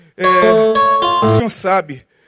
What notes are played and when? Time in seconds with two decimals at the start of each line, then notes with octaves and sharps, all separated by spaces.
0.24 C#5
0.42 A3
0.75 C#5
1.02 F4
1.23 A2